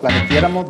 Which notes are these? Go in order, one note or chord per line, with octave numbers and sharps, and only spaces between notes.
F#2
E2